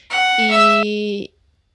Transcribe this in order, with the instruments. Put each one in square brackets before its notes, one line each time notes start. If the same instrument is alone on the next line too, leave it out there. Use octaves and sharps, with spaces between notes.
[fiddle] F#5
E5 E6